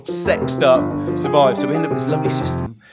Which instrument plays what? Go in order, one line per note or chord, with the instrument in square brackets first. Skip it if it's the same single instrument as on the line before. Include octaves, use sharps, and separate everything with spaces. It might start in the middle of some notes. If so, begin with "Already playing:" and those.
[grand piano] F3
F1
C3
F3
G1
G1
F3
G#4
G3
D4
G#4
C3
D#3
C3
F2